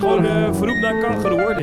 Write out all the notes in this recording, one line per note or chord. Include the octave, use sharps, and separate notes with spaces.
G4
E3
F#2
A#6
A3
G#2
D5
F5